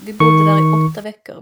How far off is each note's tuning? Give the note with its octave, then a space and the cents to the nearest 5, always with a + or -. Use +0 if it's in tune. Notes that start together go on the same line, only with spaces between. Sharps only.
D#3 +20 C#6 +0